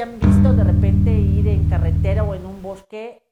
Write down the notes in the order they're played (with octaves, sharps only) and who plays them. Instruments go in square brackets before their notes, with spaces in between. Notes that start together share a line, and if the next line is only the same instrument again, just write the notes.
[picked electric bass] D#1 G2